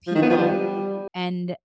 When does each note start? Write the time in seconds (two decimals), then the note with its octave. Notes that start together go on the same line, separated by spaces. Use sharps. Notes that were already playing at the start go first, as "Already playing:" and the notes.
0.08 F3
0.15 D#3
0.22 B3
0.30 F3
0.37 G3